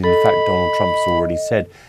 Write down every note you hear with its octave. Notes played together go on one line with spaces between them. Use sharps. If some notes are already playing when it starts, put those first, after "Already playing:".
A4 D#5 B5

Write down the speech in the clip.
in fact, Donald Trump has already said